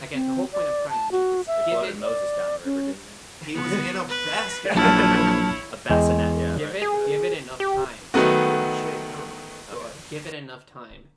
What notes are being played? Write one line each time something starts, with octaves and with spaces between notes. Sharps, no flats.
C4
D5
A5
F#4
E5
D5
C#4
B3
B4
A#1 F#3 E4 C#5 A5 F6
E2 G#3 G5
G#4
G4
D#3 F#3 A3 B3 F#4